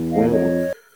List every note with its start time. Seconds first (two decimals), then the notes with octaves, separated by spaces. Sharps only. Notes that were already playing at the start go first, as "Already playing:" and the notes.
Already playing: E2
0.11 D#5 F5
0.31 F2 C#5 D#5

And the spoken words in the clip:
Bon,